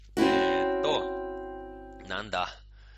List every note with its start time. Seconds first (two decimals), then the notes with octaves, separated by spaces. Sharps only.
0.17 C4 C#4 E4 F#4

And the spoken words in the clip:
えー、っと、なんだ、